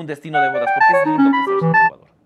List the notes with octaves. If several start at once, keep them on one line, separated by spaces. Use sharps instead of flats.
F#5
D5
G5
A5
C#5
D#4
C#4
B5
G4
E3
A5